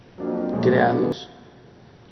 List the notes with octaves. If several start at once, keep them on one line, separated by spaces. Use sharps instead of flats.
F2 F#3 A#3 D4
F#2 A#2 F3 G#3
F#3 B3 D4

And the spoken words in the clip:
creados,